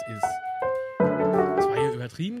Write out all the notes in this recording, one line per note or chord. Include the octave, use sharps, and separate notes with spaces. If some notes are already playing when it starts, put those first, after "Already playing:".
Already playing: E5
F#5
C5
F#2 D3 A3 B4
A4
G4
F#4
G4
A4